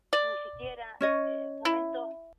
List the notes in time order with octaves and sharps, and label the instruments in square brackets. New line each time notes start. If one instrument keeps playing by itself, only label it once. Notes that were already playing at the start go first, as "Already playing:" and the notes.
[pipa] D5
[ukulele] C#4 C#5 D#5
[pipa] E4